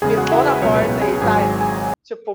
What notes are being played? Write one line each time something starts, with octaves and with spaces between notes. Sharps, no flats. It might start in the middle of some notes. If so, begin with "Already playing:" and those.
E2 C#3 G#3 G#4 G#5
F#4 F#5
E4 E5
B4
C#2 C#3 F#3 C#5
B4
C#5
G#4 G#5
G#1 G#2 F#3 G#4 G#5
G#4 G#5
G#4 G#5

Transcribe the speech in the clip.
pisou na porta uhum. e sai, tipo,